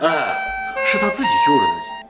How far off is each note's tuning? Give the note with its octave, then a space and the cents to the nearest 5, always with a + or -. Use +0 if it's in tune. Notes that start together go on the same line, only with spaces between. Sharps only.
G5 -30
C5 +45
A#5 +10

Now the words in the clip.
哎，是他自己救了自己。